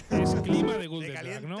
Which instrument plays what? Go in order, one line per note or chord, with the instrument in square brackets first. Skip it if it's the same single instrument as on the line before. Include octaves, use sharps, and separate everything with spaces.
[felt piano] E2 G#2 D#3 F#3
E3 F#3 G3 C#4 D4 E4
A4